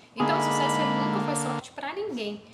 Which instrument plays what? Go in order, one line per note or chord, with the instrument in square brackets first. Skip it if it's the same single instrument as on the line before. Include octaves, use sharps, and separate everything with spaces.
[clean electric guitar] G#2 G#3 G#4 [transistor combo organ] D3 A#3 [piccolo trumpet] B5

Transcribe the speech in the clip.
Então o sucesso ele nunca foi sorte para ninguém.